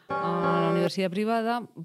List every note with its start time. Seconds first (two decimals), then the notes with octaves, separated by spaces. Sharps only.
0.10 G3 C#4
0.43 C#4